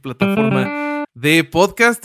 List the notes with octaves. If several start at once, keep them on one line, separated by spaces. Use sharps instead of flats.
G3
A3
G3
D4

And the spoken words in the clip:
plataforma de podcast.